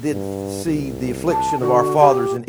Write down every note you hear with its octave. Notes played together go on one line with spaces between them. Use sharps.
G2
C2
A5
D3 F#4
G4